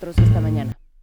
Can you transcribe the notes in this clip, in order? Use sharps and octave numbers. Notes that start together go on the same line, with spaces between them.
A2